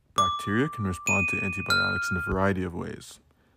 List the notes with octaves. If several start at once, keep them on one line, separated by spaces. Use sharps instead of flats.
D6
D#7
F6